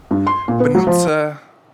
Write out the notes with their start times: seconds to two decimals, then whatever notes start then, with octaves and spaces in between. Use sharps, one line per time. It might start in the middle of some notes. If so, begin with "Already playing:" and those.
0.11 G2
0.27 C6
0.48 A#2
0.60 B3
0.75 F#3
0.87 F3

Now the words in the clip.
benutze